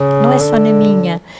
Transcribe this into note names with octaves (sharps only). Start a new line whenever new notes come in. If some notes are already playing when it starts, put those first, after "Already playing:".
Already playing: C#3
D3